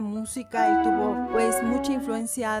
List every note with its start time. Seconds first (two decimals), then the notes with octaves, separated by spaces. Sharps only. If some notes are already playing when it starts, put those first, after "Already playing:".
0.53 E4 F#5
0.92 B3
1.25 F#4 C#5
1.66 C#4